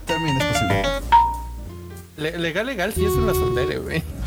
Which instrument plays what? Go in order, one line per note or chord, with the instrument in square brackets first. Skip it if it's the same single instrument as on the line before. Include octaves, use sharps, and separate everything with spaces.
[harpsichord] A#5
A#5
D4
F5
G2
C#4
[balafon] A#5 B5
[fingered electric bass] E2 [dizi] F#4
[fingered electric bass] E1 D#2 C#3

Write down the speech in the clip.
También es posible. Le- legal, legal, sí es una sondere, güey.